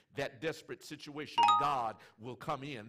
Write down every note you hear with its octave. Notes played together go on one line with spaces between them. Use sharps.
A#5
G#5
D#6